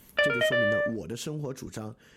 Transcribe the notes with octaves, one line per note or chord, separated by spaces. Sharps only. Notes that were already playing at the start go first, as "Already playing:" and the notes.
D5
A#4
D#5
D5